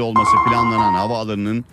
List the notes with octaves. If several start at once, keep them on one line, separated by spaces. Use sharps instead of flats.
C6
C#6
C6
C6
C6
A#5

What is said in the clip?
olması planlanan havaalanının